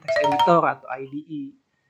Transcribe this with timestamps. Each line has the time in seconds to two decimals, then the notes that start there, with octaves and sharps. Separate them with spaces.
0.08 E5
0.16 D5
0.24 A#5
0.32 F#5
0.39 A#5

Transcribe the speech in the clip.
text editor atau IDE.